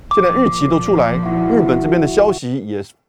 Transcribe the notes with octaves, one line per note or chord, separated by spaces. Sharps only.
A#2 F3 D6
E4 F#4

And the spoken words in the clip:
现在日期都出来，日本这边的消息也